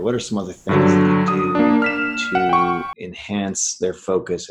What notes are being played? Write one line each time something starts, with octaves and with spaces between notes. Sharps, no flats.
G2 D3 F#3
D#6
A#3 D4
F6 B6 E7
F#5
G5 C#6